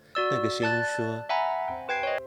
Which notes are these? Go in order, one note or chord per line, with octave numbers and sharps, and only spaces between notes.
F#4 D5 E6
D5 A5 F#6 A6
E5 F#5 G#5 A#5 B5
B4 G5 G#6 C7
C#5 D#5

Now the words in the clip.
那个声音说